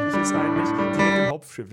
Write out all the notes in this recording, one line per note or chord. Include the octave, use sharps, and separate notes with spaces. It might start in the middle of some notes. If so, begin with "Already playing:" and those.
Already playing: D4
G3
A2
A2
G3
G3